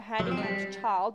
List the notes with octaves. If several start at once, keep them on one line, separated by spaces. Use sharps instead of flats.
F#3
F3
C4
G#3
G3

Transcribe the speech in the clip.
handicapped child,